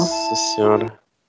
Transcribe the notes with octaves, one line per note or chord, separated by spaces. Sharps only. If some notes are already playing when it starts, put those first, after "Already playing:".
Already playing: E4
A5
F4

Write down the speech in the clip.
Nossa senhora.